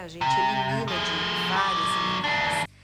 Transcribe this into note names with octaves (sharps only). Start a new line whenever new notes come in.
C3
F3 G#4
F#3 D5
D#2 D4